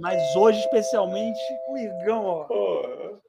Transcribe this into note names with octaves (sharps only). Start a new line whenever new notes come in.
C5 E5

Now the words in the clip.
Mas hoje, especialmente, o Igão, ó. Porra.